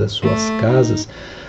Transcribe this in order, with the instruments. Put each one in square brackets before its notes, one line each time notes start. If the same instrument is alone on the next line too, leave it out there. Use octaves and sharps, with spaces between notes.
[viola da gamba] A3
D#4